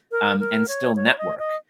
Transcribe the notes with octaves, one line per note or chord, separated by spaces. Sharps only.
A#4
A#4
C#5
C#5
D#5
D#5